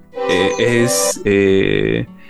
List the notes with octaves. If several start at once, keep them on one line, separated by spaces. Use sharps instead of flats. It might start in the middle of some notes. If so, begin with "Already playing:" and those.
C4 G4 B4
C4 B4 D5